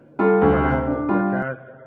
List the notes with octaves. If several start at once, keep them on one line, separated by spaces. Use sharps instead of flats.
G3 F4 A4
D2
C3
D4
G3 F4